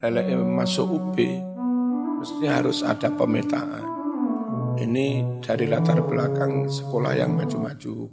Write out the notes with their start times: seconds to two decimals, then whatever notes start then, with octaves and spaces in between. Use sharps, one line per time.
0.05 F#3
1.54 B3
1.91 D4
2.04 E4
2.15 D4
3.78 E4
3.96 C#4
4.02 D4
4.16 B3
4.28 A3
4.49 C#3
4.53 B2
5.02 B2
5.52 D3
5.76 E3
6.01 C#3
6.76 C#3
7.00 D3
7.25 E3
7.40 B3
7.50 A3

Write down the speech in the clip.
Lele masuk UP mestinya harus ada pemetaan. Ini dari latar belakang sekolah yang maju-maju